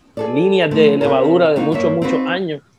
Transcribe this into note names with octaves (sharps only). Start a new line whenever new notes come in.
G#4 A4 D5
D#3 F3 A3
C3 C#4 F4 A#4
D#3 A#3 D#4 F4 F#4
G2 A#3 C#5 E5
C4 D#4 F4 F#4 B4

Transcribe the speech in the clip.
líneas de levadura de muchos, muchos años.